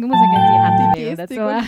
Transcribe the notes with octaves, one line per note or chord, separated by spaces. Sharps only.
F#3 A5
A2 G5